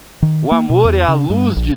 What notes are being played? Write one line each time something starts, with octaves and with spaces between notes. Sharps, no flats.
D#3
A#3
B2
E2
C#3
G2
A#1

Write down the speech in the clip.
O amor é a luz de